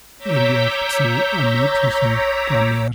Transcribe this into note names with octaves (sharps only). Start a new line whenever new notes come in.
C#5 A#5 D6 E6 G6 B6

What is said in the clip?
irgendwie auch zu ermöglichen, da mehr